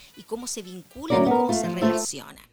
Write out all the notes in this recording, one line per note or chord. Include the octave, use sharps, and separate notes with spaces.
D2 F#3 G#3 C#4 A#4 D5
B3 A#4
A3 F4
F3
A3 F4 A4 C5 E5